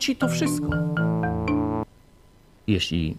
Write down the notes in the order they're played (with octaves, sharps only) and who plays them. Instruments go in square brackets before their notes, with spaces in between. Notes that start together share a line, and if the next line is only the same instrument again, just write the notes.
[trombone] B2 [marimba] E3
[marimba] D4
[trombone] D3
[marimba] E3
[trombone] A2 [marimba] E3
[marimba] E2
D4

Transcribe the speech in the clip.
ci to wszystko. Jeśli